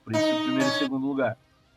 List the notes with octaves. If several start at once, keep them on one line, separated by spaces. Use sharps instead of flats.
D#4
C#4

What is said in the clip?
Por isso, primeiro e segundo lugar.